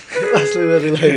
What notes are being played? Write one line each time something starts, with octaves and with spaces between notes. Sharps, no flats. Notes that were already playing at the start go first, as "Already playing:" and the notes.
B4
G#4